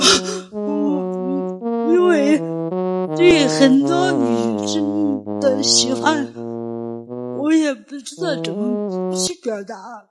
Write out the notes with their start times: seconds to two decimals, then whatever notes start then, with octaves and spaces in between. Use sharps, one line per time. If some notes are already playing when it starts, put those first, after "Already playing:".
Already playing: F#3
0.53 G#3
0.89 F#3
1.62 A#3
1.99 G#3
2.35 E3
2.71 F#3
3.08 D#3
3.81 C#3
4.17 A#2
4.53 G#2
5.26 G#2
5.62 A#2
6.36 A#2
7.08 B2
8.18 E3
8.54 G#3
8.90 F#3